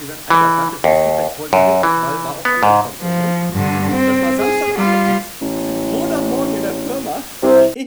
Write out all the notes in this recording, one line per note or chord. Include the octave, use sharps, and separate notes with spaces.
E3
D#2
F#2
E3
B3
G#2
F3
G2 D3
C4
G#4
G3 F4
A1
C2 C3